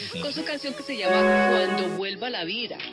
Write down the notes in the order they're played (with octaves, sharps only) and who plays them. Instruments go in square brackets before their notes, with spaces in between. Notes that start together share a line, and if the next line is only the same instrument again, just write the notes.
[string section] G#3 F#4 [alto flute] C#5